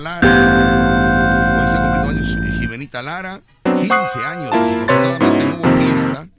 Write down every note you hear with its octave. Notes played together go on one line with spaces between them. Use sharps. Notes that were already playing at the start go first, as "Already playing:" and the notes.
A1 G2 B3 G4 C5 F5 F#5 G6
F#3 B3 C4 D4
C5 F#5 C#6 D#6 F#6 C7
A#3 E4 F4 A5
C3 B4 C#5 C6 A6
G#2 B3 C#4 D#4 E4 F#4
F2 C3 D#3 F3 A#3 C4